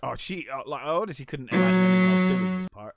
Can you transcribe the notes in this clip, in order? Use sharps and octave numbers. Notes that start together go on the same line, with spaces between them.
F#3